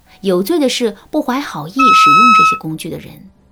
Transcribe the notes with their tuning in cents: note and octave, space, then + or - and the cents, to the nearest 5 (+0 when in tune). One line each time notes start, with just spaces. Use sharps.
E6 -35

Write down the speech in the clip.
有罪的是不怀好意使用这些工具的人。